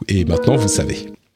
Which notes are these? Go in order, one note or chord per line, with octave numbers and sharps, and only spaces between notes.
A#3
B4
D#4
A#4
G#3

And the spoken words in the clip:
Et maintenant vous savez.